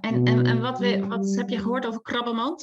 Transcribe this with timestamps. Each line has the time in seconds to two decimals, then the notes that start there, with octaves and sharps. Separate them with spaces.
0.11 B2
0.79 G3
1.14 G3
1.48 G3